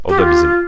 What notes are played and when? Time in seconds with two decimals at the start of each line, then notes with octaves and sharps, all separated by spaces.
0.09 G4
0.18 F4